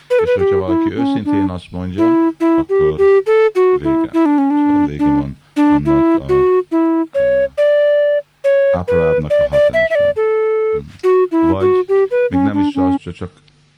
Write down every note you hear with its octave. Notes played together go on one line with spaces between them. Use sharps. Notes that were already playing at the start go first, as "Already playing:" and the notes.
B4
A4
B4
G4
E4
C#4
D4
E4
E4
G4
G4
A4
F#4
E4
E4
D4
C#4
D4
D4
D4
E4
F#4
E4
C#5
D5
C#5
B4
D5
D5
E5
E5
D5
A4
F#4
E4
F#4
G4
B4
C#4
D4
C#4